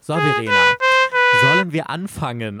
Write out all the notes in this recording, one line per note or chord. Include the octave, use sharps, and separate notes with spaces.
G#4
B4
C5
B4